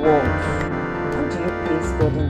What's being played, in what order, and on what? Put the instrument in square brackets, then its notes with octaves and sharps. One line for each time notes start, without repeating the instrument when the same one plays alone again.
[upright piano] D3 [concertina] D#4 G4 B4 D5 F5
[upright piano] D#3
D#3
D3
[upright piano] C3 [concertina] D#4 G4 B4 D5 F5
[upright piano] D3
[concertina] D#4 G4 B4 D5 F5
[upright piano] E3
F#3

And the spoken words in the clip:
world, how do you place God in